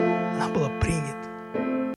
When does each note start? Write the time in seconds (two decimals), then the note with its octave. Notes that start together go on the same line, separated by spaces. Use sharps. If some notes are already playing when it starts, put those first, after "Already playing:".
Already playing: F3 A3
1.54 A3 C4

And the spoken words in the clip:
Она была принята.